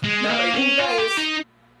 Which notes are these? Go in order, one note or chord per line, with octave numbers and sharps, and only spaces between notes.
G#3
A#3
C#4
F4
G4
D#4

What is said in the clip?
la pregunta es,